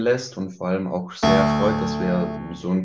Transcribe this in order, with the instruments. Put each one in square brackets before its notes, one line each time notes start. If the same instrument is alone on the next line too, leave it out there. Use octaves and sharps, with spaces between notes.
[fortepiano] D2 [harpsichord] A3